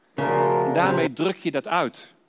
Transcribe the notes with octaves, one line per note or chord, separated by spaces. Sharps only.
C#3 F3 A3 D4 F#4 A#4
C3